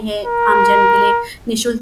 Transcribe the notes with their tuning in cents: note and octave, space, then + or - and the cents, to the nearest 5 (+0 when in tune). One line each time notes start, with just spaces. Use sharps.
A#4 +20